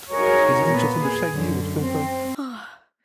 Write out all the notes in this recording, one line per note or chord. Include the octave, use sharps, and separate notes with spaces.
D#4 F#4 G#4 A#4 C#5
A#2 B3
G#4
F#2 D3
C4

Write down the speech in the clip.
On dirait une chanson de Shaggy, oh, putain ça. Oh,